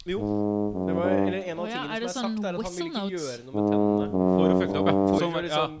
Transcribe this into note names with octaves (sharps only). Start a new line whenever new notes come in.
G#2
F#2
G2
G#2
F#2
G2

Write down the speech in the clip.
Jo. Det var, eller En av oh, ja, tingene er som er sagt, sånn er at han ville ikke notes? gjøre noe med tennene. For å fucke det opp, ja. For Som- liksom, ja.